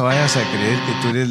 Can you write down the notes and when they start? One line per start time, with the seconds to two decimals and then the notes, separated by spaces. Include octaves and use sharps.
0.11 C3 F#3